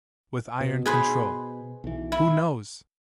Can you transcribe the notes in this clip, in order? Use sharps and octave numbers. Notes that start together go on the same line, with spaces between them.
B2
G#4 B4 C5
B1 E3
E4